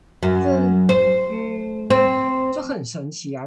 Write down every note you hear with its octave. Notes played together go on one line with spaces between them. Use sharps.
F#2
C5
C4